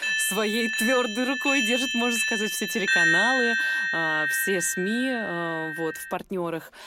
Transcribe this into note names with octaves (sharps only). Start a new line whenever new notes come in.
A6 E7 G7
A6 E7 G7
A6 E7 G7
A6 E7 G7
G6 A#6 E7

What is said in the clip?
своей твердой рукой, держит, можно сказать, все телеканалы, э, все СМИ вот, в партнерах.